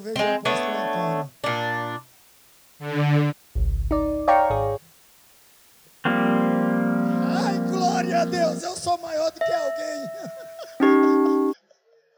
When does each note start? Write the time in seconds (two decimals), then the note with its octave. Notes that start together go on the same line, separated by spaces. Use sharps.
0.16 G#3 C4
0.45 A3 B3 D4 C#5
1.44 A#2 D4
2.79 D3
3.55 G#1 C#2
3.91 D#4 D5
4.28 C#5 D5 F5 G5 A#5 C#6
4.50 G#1 G#4
6.05 F3 G3 A#3 C4
9.41 E5
10.80 C#4 D#4 G4